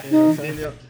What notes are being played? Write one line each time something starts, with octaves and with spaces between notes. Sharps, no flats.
D#4